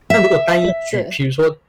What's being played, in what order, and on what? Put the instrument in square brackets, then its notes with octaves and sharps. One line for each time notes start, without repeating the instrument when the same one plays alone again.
[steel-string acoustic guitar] E5